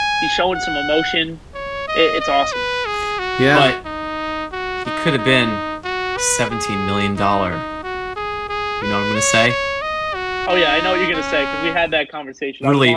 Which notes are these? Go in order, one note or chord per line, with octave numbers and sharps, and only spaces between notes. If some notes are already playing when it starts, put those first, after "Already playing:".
Already playing: G#5
F#5
C#5
D#5
D#5
B4
G#4
F#4
D#4
F#4
D#4
D#4
F#4
B4
G#4
D#4
D#4
F#4
G#4
G#4
B4
C#5
C#5
D#5
F#4
D#4
C#4